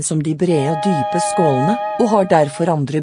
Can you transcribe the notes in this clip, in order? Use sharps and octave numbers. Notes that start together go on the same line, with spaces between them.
D#5 G#5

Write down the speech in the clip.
som de brede og dype skålene, og har derfor andre